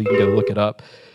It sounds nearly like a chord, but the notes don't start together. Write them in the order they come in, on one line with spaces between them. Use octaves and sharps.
B4 G4 G#4